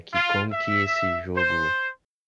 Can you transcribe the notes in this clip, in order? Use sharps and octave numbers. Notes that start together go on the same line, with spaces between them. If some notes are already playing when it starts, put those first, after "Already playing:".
F4
E5
C5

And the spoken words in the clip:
Que como que esse jogo